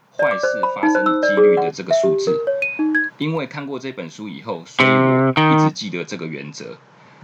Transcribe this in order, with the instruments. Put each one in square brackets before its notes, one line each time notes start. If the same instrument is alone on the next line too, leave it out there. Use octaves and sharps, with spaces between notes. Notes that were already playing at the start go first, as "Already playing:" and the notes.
[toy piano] D5
D6
C5
B5
D#4
C5
E6
D5
G#4
F#5
[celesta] E5
G4
A#4
C#5
D#7
D#4
G#6
[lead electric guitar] C3
D#3